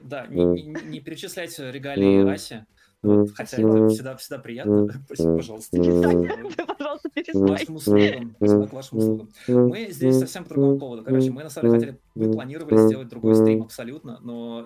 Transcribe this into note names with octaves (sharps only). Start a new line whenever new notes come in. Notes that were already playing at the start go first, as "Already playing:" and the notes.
F2
G2
G#2
A2
G#2
E2
F2
G2
G#2
G#2
A2
B2
C3
C#3
C3
A#2
A2
A2
A2